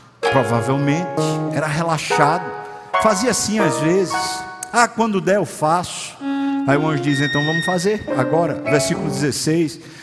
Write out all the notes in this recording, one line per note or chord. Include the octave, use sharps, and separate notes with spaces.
F4 G4 G#4 A#4 C#5 G#5
D#3
G#4 B4 F#5 A#5
C#5 E5 F#5 A#5 C6 C#6
E4 A#4 D5 D#5 A#5 D6
F#5 A#5 C#6
C#4
F4
A#6
D4 C5
C#4 E5 C#7 D#7
D#1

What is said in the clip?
Provavelmente, era relaxado. Fazia assim às vezes. Ah, quando der eu faço. Aí o anjo diz: então vamos fazer agora. Versículo 16,